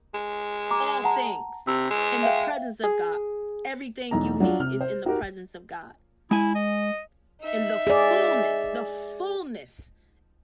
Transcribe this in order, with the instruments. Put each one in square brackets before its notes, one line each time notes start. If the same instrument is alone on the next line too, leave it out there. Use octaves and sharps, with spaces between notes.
[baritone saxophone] G#3
[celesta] A#5 D6
F#5 A5 A#5
[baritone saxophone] C3 [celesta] E6
[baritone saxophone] G#3
[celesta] E5 F5 G5
[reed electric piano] G#4
[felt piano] B1 E2 A#5
F#3 D4 F4
C3 F6
C5
D#4 F#4 G4 A#4
[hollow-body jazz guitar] G#3 G#5 [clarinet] E4
[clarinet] D#5
[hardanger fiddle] D#4 E5
[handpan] G#4 D5